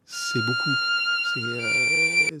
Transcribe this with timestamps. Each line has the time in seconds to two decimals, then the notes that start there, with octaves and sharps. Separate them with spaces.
0.19 F6
1.63 D7